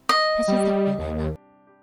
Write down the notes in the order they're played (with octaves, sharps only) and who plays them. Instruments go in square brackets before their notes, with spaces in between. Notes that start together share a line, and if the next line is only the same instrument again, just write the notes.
[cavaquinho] D#5
[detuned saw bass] G3
D#2